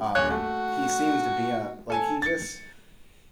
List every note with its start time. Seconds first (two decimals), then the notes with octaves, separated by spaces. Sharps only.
0.15 D#1 C#5 G#5 F#6
0.30 A3 F#4
1.90 A4 G#5 A5
2.22 A6 C#7